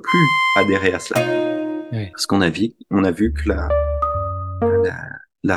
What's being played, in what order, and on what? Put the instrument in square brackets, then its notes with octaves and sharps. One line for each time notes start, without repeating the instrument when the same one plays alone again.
[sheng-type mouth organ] C6
[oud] D#4 F4 C#5
[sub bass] D2
[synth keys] D5
[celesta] D#6
[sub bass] F#2
[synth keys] A#3 [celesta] A#4